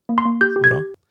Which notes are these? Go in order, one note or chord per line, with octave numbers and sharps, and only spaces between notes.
A#3
C6
A#3
G4 G6
G4
G#6
G4